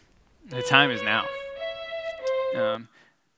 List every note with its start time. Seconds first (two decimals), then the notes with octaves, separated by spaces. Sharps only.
0.53 B4
0.95 C#5
1.59 E5
2.22 C5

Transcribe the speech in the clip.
the time is now. Um,